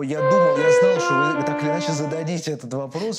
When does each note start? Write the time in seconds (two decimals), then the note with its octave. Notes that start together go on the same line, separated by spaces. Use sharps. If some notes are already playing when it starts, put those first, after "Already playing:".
0.19 C5
0.59 B4
1.00 F4
1.39 D4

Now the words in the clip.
Да. Я думал, я знал, что вы так или иначе зададите этот вопрос.